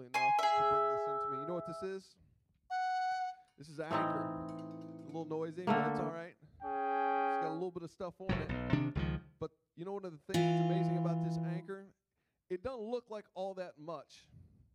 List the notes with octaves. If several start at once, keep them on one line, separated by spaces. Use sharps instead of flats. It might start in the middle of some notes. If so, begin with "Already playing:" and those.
G#5 C6
G#4 E5
F#5
A2 E3 C4 D#4
D3 A3 A#3
C#4 G#4 G5
F1 A2 F#3
B1
C3 D#3 D4
C#2 D#3 F3
E3 F4